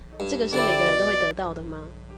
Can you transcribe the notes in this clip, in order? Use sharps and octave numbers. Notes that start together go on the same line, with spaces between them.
G2
D3 G3 C4 E4 D5
B2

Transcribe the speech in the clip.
这个是每个人都会得到的吗？